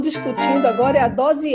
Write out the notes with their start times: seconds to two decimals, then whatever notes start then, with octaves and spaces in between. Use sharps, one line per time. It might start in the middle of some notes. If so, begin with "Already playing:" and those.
0.14 C3 A4
0.37 G3 B3 D4 A#4 F5 G#5 A#5
0.55 E5
0.82 C#2 F#2 A#4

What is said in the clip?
discutindo agora é a dose